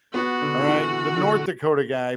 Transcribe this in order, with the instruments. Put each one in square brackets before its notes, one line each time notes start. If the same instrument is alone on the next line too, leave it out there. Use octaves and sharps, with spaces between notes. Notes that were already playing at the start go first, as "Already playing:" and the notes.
[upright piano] B3 [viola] F#4
[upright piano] D3
D3
E3
D3